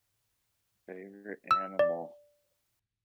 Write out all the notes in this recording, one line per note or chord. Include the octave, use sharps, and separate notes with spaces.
E6
D5